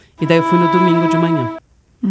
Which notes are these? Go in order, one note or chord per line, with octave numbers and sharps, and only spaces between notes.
E4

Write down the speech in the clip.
E daí eu fui no domingo de manhã.